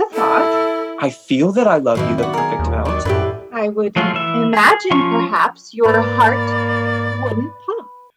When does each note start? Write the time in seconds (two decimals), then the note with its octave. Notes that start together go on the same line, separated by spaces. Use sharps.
0.14 E4 A4
1.95 F2 B2 D#3 E3 F#3
2.18 B3 F#4 D5
2.33 G#4 A#4
2.59 D#2
2.85 D#3 F#3 D5
3.05 F#2 A2 E4 G4 B4
3.96 F3 F#3 G#3 A3 F4
4.14 E3 E5
4.53 G#4
4.91 F3 C#4 F4 C#6
5.85 G#2 A#3 B4 D5